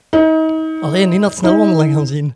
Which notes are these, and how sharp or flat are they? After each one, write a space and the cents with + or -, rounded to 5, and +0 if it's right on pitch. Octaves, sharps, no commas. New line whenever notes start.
D#4 +35
D#4 +45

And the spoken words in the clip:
Alleen niet dat snelwandelen gaan zien.